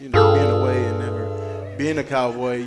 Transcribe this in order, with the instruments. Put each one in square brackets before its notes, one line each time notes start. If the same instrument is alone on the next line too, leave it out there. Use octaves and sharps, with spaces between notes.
[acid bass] G2 [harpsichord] F4 G#4 A4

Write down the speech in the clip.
you know, being away and never being a Cowboy,